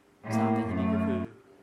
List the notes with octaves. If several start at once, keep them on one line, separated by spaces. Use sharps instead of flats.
A2 A#3
F#2 A3